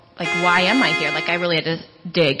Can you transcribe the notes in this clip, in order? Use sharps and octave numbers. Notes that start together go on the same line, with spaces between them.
F4 G#4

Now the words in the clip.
like, why am I here? Like, I really had to dig.